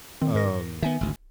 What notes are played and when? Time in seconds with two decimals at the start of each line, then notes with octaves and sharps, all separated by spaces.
0.21 D#3 C4
0.35 G#2 A#4 A#6
0.82 D#3 B3 E5 G#5
1.01 G#1 D2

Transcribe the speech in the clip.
um,